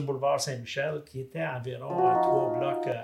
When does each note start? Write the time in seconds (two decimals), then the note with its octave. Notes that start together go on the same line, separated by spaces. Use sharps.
1.90 F3
1.98 F#4
2.07 F4
2.15 D#4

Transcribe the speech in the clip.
le boulevard Saint-Michel, qui était environ euh, trois blocs euh,